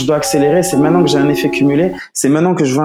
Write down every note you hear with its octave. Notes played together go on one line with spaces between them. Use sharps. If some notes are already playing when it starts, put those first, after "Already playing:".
C#5 G5
C#4 F4 F#4 E5 G#5